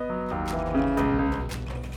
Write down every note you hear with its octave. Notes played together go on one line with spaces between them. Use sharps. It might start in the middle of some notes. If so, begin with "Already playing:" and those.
Already playing: B3 D#5
F#3
D#2
E3
C#3
C#2
C#2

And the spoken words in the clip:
No